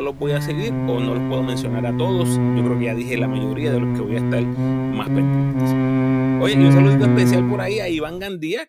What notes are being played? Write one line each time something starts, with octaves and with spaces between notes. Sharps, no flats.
D3
C3
B2
C3
B2
B2
C3
C#3
C3
C#3
B2